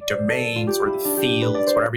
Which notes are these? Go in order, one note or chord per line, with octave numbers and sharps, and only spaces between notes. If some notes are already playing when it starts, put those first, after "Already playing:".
Already playing: D5
C5
A4
F4
G4
E4
D4
G4
B4
D5
C5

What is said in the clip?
domains or the fields, whatever